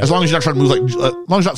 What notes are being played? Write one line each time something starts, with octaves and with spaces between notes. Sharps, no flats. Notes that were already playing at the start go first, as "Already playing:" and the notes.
A#4
B4
F#4
F4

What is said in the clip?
As long as you're not trying to move, like, uh, as long as you're not